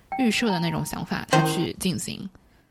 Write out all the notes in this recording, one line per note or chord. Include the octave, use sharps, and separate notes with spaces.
G5
A#5
D#3 C#4 E4 C5 C7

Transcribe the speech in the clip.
预设的那种想法它去进行，